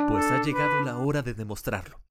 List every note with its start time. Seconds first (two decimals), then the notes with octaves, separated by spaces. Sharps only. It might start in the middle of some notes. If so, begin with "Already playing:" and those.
Already playing: D4
0.15 A4
0.53 B4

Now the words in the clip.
Pues ha llegado la hora de demostrarlo.